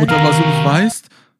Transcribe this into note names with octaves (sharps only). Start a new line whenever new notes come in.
C3 D#3 F#3 F5 A#5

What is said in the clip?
Mutter, was du nicht weißt?